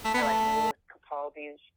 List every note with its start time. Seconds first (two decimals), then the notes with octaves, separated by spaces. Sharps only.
0.05 A3
0.14 B3
0.22 A3